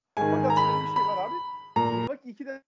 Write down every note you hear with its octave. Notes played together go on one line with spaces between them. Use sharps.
G#2 D#3 G#5
A#5
B5
B5
A#2 A#5